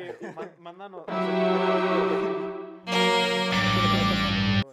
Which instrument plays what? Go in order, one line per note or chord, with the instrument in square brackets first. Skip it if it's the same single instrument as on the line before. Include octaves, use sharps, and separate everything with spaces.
[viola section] F#3 E4 G4 E5
[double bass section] F#3 [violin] A#3 A#4
[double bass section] A1 [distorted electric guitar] G2 [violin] D6